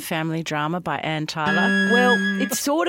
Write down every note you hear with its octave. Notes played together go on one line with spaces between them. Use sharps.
G3 G#6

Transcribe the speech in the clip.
family drama by Anne Tyler. Well, it's sort